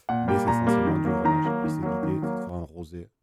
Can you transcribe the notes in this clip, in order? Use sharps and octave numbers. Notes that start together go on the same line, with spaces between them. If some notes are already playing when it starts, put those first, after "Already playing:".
A#2 F#5
G3 A#3 G5
A#2 A#5
G3 A#3
D#3
F#3 A#3
D#3 A#5
F#3 A#3
D#3
F#3 A#3
D#3
F#3 A#3